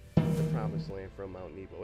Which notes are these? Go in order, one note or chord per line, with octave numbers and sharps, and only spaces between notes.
D#3 E3 G3 A#3